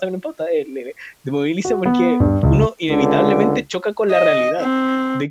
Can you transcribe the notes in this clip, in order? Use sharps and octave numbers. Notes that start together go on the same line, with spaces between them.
F#4
B3
G2
C#2
C#2 D3
D#5
C4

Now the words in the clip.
también en pauta, eh, desmoviliza porque uno inevitablemente choca con la realidad de